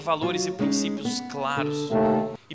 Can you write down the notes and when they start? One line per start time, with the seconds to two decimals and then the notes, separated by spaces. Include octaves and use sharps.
0.22 F#3 F4
0.59 G#3 C#4 D#4
1.05 B3
1.57 D3
1.91 D#2 C3 A3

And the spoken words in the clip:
valores e princípios claros. E